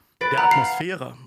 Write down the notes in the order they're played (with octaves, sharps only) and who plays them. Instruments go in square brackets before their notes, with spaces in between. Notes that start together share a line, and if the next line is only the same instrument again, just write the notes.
[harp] B4 A6 D7
[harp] F#5 F#6 [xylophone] A#5
[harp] F5 [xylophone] C7